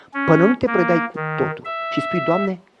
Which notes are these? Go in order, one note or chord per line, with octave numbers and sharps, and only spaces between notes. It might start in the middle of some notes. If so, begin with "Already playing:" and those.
C#4
A#3
D#3
E5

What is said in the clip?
până nu te predai cu totul și spui, Doamne,